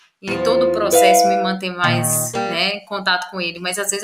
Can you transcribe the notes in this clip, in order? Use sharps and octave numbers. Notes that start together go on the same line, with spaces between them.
E2 F3
B4 E5 F5
A#2 D#3
G3 A#3